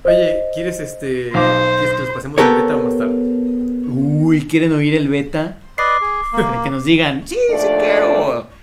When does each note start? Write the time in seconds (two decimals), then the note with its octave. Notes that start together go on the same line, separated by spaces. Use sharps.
0.05 C5 D#5
1.34 B1 C5 F5 D6
2.38 B3 G4 A4 A#4 C#5
5.78 B4 D5 D#5 D6 C7
6.01 G#4
6.33 A#3
7.50 D#2 F3 A3 D4 D5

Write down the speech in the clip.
Oye, ¿quieres este. ¿Quieres que les pasemos el beta o más tarde? Uy, ¿quieren oír el beta? Para que nos digan, sí, sí quiero.